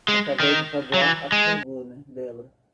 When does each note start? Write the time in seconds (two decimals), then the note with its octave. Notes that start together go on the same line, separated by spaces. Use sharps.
0.08 G#3
0.40 D#3
0.94 F#3
1.01 E3
1.32 G#3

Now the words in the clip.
Através do Prabhu Abjagô, né, dela.